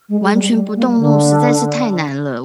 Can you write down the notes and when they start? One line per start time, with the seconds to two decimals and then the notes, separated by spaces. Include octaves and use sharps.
0.09 G#3
0.31 G3
0.53 G3
0.76 A#3
0.98 D3